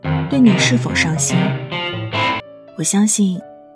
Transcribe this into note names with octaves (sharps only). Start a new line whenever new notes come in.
F2 D#3
C#3
C3 D#3
B2
C3
F2 C#3
C#3
C3 D#3
C3
F3
A2
G#2 A3 C4 E4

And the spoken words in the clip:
对你是否上心，我相信